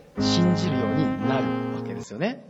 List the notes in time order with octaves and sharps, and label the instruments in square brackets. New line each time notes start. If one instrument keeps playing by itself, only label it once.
[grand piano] G#1 G#2 G#3 [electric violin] C4
[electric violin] C4
[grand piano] A#2 A#3 G#4 [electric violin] C4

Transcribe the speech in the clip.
信じるようになるわけですよね。